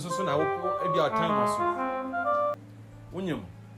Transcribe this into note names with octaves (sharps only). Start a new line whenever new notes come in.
C5
G4
D5
C#5
A3
G#3
F4
C4
F5
D5